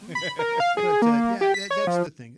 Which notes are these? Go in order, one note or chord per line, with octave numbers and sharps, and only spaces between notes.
B5
A#4
F5
G#4
A#3
G4
B6
C#5
F3